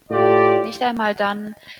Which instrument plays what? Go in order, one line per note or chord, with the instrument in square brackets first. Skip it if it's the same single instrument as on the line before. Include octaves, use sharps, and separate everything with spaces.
[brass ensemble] A2 F4 G4 D5